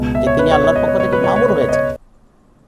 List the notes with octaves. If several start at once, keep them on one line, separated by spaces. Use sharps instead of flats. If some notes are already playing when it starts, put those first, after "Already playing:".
Already playing: C#2 B2
E5
C#5
B4
C#5
C#5
D#5
C#5
C#5
B4
C#5
C#5
B4
C#5
D#5
C#5